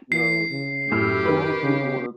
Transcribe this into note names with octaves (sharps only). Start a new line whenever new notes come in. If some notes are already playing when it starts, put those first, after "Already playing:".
E3 C7
C#3
F#2 A2 G4 E6 F6
D#3 B4
C#3